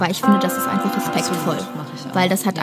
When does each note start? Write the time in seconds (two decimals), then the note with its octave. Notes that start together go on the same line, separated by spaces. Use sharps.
0.23 B3 C4 D4 F4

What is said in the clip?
weil ich finde, das ist einfach respektvoll. Weil das hat ja.